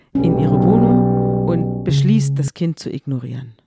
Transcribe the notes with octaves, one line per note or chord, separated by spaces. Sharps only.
B1 G3 C#4
C#3